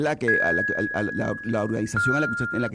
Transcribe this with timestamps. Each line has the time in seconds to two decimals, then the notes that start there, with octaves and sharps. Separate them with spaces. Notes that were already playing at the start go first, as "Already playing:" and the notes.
0.28 G#6
1.96 F6